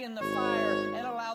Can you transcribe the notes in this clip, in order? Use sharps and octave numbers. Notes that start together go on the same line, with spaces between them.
G#1 C#5